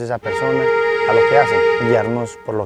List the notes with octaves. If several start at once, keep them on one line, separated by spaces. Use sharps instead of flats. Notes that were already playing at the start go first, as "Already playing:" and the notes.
G#4 A#4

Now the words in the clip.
esa persona, a lo que hace, guiarnos por lo